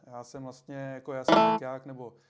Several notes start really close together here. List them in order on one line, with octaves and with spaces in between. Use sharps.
E3 A#3 A3